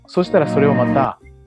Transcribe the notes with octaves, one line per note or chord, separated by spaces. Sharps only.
A#2 F#3 A#3 D#4